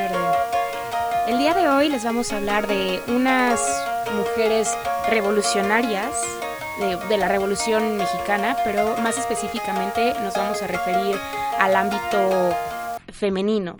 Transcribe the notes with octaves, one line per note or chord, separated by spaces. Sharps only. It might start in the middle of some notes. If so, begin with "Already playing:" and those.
Already playing: F4
A#3 C#5 F5
A#3
F4 C#5
A#3
A#3 A#4 D#5
F4
A#3
A#3
C#4
G#4
G#4
C#4
C#4 A#4 D#5
C#4
C#4
C#4
G#4 F5
D#5
A#3 C#5 F5
C#4
A#3
A#3 A#4 D#5
A#3
G#4
A#3
D#5
A#3 C#5
F4
A#3
A#3
F4
C#4
A#3
F4
D#4 C#5
D#4
A#3
D#4
A#3
A#3
D#4
A#3
F4 C#5
A#3
A#3
F4
F4 F5
D#5
A#3 C#5
A#4 D#5
A#3
G#4
G#4 D#5 G#5
A#3
A#3
A#3
A#3 D#5 G#5
G#4
A#3 C#5 F5
A#3
C#4 D#5 G#5
G#4
A#3
A#3
F4 F5 A#5
A#3
A#3 D#5 G#5
F4
A#3